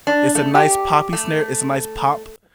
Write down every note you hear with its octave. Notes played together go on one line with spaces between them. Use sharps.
D4
A3
G4
A3